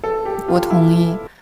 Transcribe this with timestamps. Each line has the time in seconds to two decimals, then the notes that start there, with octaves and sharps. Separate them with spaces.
0.04 A4
0.25 G4
0.48 F4
0.70 E4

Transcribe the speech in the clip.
我同意。